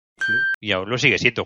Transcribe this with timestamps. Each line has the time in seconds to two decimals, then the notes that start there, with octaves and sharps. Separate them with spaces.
0.21 G6